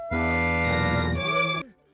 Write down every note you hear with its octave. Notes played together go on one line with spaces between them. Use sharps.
E2 D4 B4 F5
B1 A#2 A#6
E3 C#5 D6